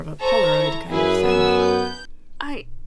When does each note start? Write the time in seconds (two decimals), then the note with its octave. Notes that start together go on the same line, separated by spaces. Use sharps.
0.22 A4 C5 A#5 C#6
0.58 E4
0.91 F#2 E4 G#4 B4 G#5
1.23 B3 G#5 E6
1.62 G6